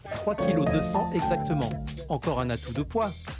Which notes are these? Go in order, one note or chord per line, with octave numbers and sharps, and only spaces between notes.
D#5
D2 D3 F3 C#5
D#5
A5
D2 D3 F#3 G5
F5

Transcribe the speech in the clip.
3 kg 200 exactement. Encore un atout de poids